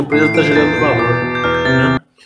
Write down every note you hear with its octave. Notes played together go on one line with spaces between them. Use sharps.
A2 C7
C7
F3 D7
C7
G6
E2 A6
B2
E2 D6
B2
G6
E2 F6
G6
C3 A6